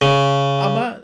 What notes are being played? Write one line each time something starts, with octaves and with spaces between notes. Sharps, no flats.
C#3